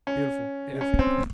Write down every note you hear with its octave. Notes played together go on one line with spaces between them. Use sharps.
C#4
C#4
C4